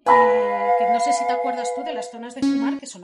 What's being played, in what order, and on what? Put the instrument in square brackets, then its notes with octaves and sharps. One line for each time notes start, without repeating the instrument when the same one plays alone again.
[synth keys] B4 [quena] F5 [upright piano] G#5 B5 A#6
[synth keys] C#4